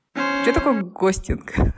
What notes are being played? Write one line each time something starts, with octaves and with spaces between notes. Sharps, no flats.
C#4 C5